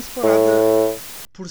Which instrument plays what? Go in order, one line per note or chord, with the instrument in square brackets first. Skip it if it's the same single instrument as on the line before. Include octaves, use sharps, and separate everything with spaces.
[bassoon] A2